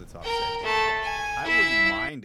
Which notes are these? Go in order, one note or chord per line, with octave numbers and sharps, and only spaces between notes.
A#4 G5
A3 A5
G#5
E4 E5